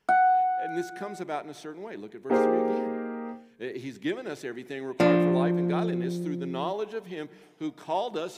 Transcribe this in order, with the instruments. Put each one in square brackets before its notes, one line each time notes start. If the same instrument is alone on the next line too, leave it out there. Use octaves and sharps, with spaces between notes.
[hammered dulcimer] F#5
[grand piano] A#3 D#4 G4 G#4 A#4 C5
[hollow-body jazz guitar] F3 D4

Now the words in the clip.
And this comes about in a certain way. Look at verse 3 again. Uh, he's given us everything required for life and godliness through the knowledge of Him who called us.